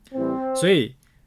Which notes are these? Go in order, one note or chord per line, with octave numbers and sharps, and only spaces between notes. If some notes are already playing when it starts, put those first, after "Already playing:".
A2 E3 G3 C4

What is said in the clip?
所以。